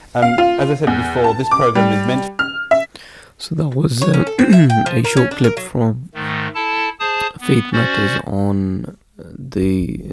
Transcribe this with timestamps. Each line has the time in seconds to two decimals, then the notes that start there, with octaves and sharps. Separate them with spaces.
0.22 F5
0.38 F4
0.87 E2
1.24 A5
1.51 D6
1.75 G3
2.39 F6
2.71 E5
4.02 C#5
4.14 C#4
4.27 A4
4.39 C4
4.53 E5
4.70 G5
4.86 F3
5.04 A#4
5.17 C#4
5.31 D4
5.44 A#4
5.57 F#3
6.15 G#2 D#3 A3
6.55 E4 A4 A5
7.00 G#4 C5 A5 D#6
7.40 B3
7.73 C#4 F#4 C5 D5